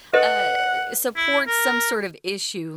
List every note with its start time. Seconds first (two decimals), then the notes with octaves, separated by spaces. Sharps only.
0.13 A4 B4 D#5 F#5
1.16 E4
1.47 A#4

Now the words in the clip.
uh, supports some sort of issue.